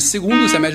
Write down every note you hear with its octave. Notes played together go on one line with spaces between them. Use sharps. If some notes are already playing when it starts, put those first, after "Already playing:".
D#4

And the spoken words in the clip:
segundo semestre